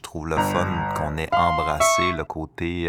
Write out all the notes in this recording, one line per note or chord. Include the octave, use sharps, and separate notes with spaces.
G1 A#5
F5 C6
E5 C#6